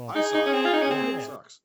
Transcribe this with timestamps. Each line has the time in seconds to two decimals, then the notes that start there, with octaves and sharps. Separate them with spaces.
0.16 D#4 G#4
0.34 D#4
0.46 C#4
0.53 C4
0.65 F4
0.73 D#4
0.82 C#4
0.91 C4